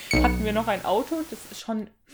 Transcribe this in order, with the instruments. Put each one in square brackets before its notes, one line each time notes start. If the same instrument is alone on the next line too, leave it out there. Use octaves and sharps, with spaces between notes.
[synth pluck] B1 C#7